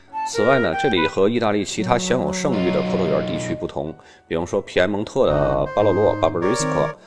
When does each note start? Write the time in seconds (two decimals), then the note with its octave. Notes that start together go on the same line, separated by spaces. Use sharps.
0.13 A5
0.33 A#4
0.72 G5
0.96 B4
1.77 F#3
2.54 B1 F4 D#5
5.29 F#1 D3 D#4 F#4
5.66 C5
5.80 G#2 D#4
6.41 G4 A#4 C#5 D5
6.60 D#3 C4